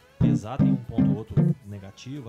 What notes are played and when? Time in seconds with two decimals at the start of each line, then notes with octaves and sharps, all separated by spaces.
0.21 C3 E3 A#3 D4
0.59 D3 G3 C4
0.98 D3 G3 C4
1.37 D3 F3 A#3